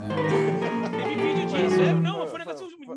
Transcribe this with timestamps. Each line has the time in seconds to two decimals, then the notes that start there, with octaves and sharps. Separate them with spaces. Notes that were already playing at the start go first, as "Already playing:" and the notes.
Already playing: G#2
0.10 D#3 C5
0.17 B4
0.24 A#4
0.31 A#2 G4 A4
0.52 F3
0.62 G#4 A#4
0.72 A#3
0.93 A#2 A4
1.05 G#4
1.14 A#2 G4 A4
1.35 F3
1.55 G2 F#4 G#4
1.71 F#4 G#4
1.76 E3